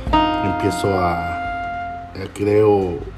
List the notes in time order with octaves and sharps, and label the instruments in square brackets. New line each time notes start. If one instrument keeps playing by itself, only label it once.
[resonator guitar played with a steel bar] D#4 [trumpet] F5